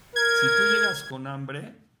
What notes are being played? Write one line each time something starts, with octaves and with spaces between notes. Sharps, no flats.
A#4 G#6